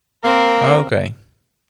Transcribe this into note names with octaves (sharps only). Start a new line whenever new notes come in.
A#3 C4 A#4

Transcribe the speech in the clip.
Oh, Oké.